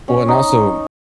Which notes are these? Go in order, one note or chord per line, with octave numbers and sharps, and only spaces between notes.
C#4
D#4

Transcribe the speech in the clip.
Well, and also,